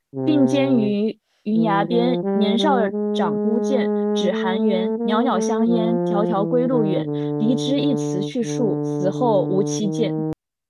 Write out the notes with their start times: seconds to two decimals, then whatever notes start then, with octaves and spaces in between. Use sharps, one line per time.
0.15 C3
1.54 E3
1.88 F3
2.23 G3
2.58 G3
2.92 G#3
4.30 A3
4.98 A#3
5.32 A3
5.67 F3
6.36 E3
6.70 D#3
7.05 D3
7.74 D3
8.43 D3
9.12 D3
9.81 D#3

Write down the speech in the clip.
并肩于云崖边，年少长孤剑，指寒猿，袅袅香烟，迢迢归路远，离枝一词去树，死后无期见。